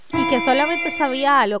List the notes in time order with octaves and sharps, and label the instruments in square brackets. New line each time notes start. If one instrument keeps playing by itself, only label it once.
[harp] E4 [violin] F5 D7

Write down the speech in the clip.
Y que solamente sabía algo